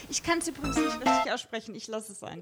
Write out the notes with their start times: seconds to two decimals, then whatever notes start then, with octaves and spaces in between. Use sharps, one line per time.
0.63 A1 E6
0.76 A#3 D#4 D#6
1.06 C4 E5 F5 A5